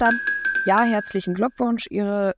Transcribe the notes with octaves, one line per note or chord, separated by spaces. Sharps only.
G6
G#6
G#6
G6
G6
G#6